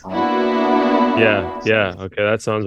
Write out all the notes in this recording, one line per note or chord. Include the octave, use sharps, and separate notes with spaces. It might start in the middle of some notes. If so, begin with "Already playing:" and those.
A#3 B3 D4 E4 F#4